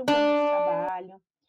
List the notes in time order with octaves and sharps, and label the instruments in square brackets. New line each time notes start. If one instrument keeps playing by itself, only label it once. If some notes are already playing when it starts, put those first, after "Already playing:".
[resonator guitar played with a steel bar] D4